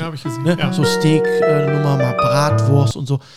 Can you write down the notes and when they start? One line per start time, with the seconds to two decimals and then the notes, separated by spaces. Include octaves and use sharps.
0.25 E4
0.62 F#3
0.83 A#4
1.24 A6
1.42 E5
1.67 G4
2.00 D5
2.18 D#6
2.50 A2